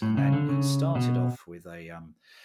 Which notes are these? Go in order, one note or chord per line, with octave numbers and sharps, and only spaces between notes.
A2
C#3
D3
C#3
B2